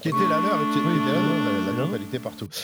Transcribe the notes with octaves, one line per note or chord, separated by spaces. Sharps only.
A3 D4 C#6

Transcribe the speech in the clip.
Qui était la leur, qui était la nôtre, l'attente, elle était partout.